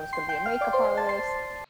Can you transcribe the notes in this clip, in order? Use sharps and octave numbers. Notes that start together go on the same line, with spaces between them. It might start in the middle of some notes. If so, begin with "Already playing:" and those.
Already playing: G5 G6
C6 C7
G5 G6
F5 F6
D5 D6
C5 C6
C5 C6
A5 A6
C6 C7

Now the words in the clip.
was going to be a makeup artist,